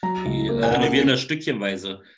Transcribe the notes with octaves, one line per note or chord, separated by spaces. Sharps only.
F#3 A#5
C#2
A#3
G#5
C#3 F#5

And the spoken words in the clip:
die äh, renovieren äh, das stückchenweise.